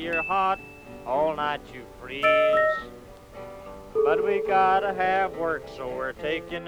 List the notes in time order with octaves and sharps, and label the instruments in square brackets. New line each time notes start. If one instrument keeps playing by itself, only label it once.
[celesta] E7
[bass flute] D#5 [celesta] E6 A6 D7
[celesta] E6 A#6
G#4 A4